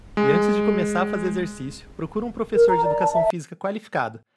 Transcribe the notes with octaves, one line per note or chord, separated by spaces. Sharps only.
G#3
A#4
A#5
D5
A5
E5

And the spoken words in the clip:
E antes de começar a fazer exercício, procura um professor de educação física qualificado,